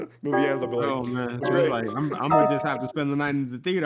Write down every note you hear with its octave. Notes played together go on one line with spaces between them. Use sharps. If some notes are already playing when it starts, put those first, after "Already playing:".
F4 G4 A4 D5 G5
D#4 F#4 G4 C#5 D5 F5
D6
D#5 E5 F#5 A#5 D#6 E6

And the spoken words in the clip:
Movie ends. I'll be like, oh man, "It's it's great." like I'm, I'm gonna just have to spend the night in the theater.